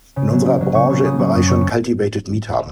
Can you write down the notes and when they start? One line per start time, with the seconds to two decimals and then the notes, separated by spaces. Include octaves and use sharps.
0.16 C#3
0.31 F#3 A#3
0.45 C#3
0.60 F#3 A#3
0.74 C#3 C#6
0.90 F#3 A#3 C#6
1.05 C#3 D#6
1.18 F#3 A#3 C#6
1.34 F#2 D#6
1.48 C#3 A#3 C#6